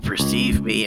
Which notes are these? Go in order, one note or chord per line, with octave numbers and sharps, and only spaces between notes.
C#2